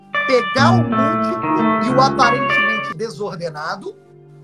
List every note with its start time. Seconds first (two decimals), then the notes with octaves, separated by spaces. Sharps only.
0.15 D5
0.58 A#2
0.92 A3
1.43 D#3
1.59 A3
1.89 C#2
2.23 C#5
2.50 D5